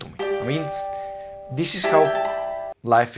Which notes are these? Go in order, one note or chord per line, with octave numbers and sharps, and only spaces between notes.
G4 D5 G5
E4 G4 D5 A5
G5
A5
B5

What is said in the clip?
to me. I mean, this is how life